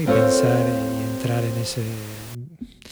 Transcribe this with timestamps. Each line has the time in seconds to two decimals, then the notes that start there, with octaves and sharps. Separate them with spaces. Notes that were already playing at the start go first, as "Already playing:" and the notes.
0.06 D#2 C4 F4 A4 C#5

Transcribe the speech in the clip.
y pensar eh, y entrar en ese